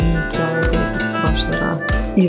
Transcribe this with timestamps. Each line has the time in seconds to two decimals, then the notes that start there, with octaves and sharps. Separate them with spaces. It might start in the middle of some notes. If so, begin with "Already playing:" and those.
Already playing: D3 G3
0.14 D4
0.33 B2 E3 E4
0.53 D4
0.73 A2 D3 E4
0.94 D4
1.00 A2 D3
1.13 E4
1.27 A2
1.33 G4
1.52 G2 D5
1.80 D5
1.92 A2